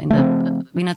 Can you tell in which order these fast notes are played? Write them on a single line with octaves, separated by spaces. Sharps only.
A3 C#3 F3 C4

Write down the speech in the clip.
in der Wiener